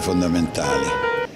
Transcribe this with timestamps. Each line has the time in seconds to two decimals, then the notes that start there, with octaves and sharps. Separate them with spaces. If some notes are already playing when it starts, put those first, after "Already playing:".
Already playing: G#4
0.64 B4
0.71 A#4
0.87 B4
1.03 A#4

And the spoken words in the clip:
fondamentali.